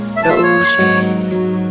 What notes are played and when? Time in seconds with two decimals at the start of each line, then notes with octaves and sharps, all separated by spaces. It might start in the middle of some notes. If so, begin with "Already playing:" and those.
0.17 E5
0.23 A5
0.30 E5
0.37 E6
0.43 C#5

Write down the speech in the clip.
đậu trên